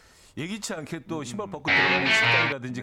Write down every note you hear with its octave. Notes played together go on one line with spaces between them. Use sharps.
F#2
A3
A#2